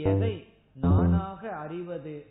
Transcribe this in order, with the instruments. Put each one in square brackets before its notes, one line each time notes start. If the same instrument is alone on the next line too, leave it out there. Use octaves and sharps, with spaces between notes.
[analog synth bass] G2
F2
F#2
F2